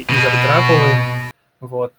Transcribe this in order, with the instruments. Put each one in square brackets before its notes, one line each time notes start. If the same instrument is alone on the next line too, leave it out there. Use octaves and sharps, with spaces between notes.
[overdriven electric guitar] B2